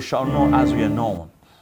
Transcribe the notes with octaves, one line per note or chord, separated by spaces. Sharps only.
D2 C3 D#3 D4